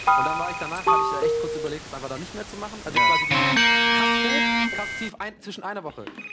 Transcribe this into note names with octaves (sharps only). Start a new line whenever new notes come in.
G5 B5 D#6 F6
G4 A5 C#6 D#6
A#4
B5 C#7
C#3 C4
A#3 G6 C#7 F#7
C7